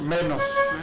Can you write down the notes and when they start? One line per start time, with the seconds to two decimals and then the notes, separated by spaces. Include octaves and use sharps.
0.39 C#5
0.55 C#5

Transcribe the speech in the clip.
Menos,